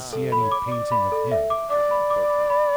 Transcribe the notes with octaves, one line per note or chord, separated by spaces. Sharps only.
A4
B5
C#5
D6
D5
D6
B5
A4
E5
D6
D5 D6
B5
D6
B5
B5